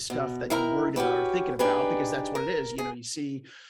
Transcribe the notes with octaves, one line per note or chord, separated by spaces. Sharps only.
B2
D#3 E4 A#4 A#5
C#4 F#4 G4 B4
D4 D#4 G4 G#4 B4
A#4
G#4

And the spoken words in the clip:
stuff that you're worried about or thinking about because that's what it is. You know you see